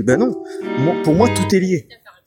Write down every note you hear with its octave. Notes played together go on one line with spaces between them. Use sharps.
E4 F#4 G4
G3 A#3 D#4
G2 D#4 G#4 B4 B5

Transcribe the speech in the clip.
ben non. pour moi, tout est lié.